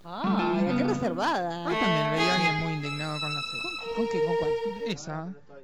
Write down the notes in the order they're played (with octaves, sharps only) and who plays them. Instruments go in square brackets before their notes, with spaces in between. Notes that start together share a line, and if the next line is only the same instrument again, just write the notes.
[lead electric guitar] G3 A3
F4 A5
G3
C#3 B3
[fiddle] A3
G#4
[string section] E6
A#4